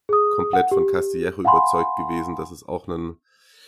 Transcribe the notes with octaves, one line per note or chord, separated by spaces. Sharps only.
G#4 D#6
F#5
G4
F5 F#5 G#5 B5 C6